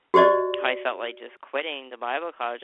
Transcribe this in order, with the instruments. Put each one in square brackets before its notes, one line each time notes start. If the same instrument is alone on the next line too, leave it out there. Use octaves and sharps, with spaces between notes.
[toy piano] F#4 G4 C5 D5 D#5